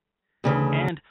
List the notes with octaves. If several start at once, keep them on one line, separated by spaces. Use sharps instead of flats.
D2 C#3 E3